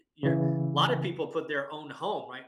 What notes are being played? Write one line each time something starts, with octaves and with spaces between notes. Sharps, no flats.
C#3 E3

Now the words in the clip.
You're, a lot of people put their own home, right?